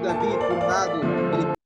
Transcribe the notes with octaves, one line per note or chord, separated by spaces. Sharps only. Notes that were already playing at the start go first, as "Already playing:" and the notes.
Already playing: A#2 A3
A5
A#4
C5
D5
F5
D5
E5
D5
D3 F3 A3 C5
C5
A4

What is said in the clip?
Davi, por um lado, ele